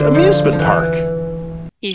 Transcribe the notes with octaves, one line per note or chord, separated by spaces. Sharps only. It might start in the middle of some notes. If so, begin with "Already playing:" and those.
Already playing: D3
F3
F3
E3